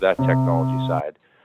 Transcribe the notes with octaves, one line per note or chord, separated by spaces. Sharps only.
C3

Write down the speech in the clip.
that technology side.